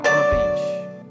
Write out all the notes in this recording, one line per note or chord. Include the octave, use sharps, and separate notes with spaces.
F#3 D5